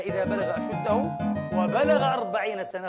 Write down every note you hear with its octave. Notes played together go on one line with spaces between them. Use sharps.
B2 B4 D#5
A#3 D4
B2 D#5 F#5
A#3 D4
D3 F5 G#5
G#3 B3 D4
D3
G#3 B3 D4
D3 D#5 F#5
G#3 D4
D3 B4 D#5
G#3 D4
D#3 D5 F5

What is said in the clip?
إذا بلغ أشده وبلغ أربعين سنة